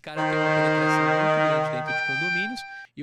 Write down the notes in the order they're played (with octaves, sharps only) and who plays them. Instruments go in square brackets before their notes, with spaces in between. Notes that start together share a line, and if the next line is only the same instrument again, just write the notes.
[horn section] D#3 [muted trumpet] C5
[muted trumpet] G5